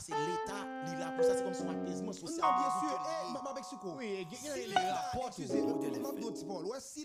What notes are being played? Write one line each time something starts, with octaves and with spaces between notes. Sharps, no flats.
A4
C4
B4
F#2
F#5 A#5 C6 C#6 D#6
F#5
C#4 D#4 E4 G4 G#4 C#5